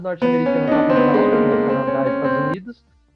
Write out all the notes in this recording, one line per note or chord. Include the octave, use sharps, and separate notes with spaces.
B3
C#4
D#4
D4
C4
B3
G#3
A#3
A#3
C4
C#4
C#4
C4